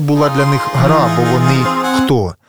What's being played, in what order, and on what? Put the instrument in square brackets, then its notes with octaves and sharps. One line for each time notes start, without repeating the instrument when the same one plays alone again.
[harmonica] D#4 F4 G#4
[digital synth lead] C6
E3
C4
[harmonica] F#5 G#5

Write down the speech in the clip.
була для них гра, бо вони хто?